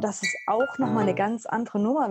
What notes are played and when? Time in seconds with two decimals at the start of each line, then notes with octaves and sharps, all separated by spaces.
0.23 B6 C#7 D7
0.60 F6
0.81 B2 D3
1.02 A4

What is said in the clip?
das ist auch nochmal eine ganz andere Nummer.